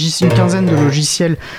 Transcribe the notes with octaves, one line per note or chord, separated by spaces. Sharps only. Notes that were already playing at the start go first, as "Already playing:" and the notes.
B2
A#2
A2
A#2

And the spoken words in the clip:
une quinzaine de logiciels